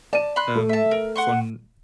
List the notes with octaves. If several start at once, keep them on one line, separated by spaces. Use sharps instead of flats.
D5 A5 D#7
B5 C6 F#6
A3
E5 A5
A#4
F#5 C6 C#6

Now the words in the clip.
ähm, von